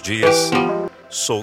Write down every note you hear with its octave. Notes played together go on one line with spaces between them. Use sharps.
E3 G4 B4
F3 G3 B3
G#3